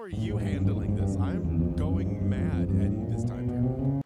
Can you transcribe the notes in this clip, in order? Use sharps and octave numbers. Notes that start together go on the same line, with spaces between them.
G#2
A2
G#2
G2
F#2
G#2
A2
G2
G#2
G2
F#2
F2
E2
F2
F2
F#2
G2
G#2
G2
F2
F2
G2
A2
A#2
A#2
B2
B2
C3
C#3